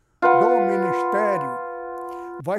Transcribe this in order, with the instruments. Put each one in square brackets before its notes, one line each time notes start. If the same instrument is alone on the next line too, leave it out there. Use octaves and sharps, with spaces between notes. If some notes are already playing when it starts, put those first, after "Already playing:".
[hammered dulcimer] F4 B4 F#5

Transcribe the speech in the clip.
do ministério vai